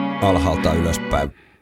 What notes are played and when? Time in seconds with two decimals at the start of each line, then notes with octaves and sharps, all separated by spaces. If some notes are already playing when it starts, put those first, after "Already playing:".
Already playing: C#3 G3 A#3 C#4
0.18 B4
0.51 B2 G3 A#3 C#4 B4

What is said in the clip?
Alhaalta ylöspäin,